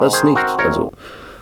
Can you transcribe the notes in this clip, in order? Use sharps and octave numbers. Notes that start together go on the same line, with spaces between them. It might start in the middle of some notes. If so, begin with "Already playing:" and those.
Already playing: G#2
D#3 G#4 C5
C4 F#4 A#4
G#1 A#4 C#5